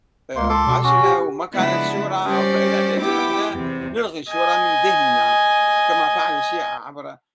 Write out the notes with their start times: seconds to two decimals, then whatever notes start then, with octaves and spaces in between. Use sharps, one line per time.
0.36 C#2 A#3 C6
0.49 A4 C6 D6
0.66 B2
0.84 C#4 F#4
1.02 G4
1.54 C#3 F3 G#3 B3 D4 E4
2.26 G3 C#4 G4 C5 D5
2.99 B3 E4 G4 G5 D6
3.52 E2 C3
4.30 D#5 G#5